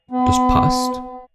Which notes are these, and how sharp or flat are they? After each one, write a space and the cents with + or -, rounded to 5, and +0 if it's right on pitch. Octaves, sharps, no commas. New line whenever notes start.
B3 +35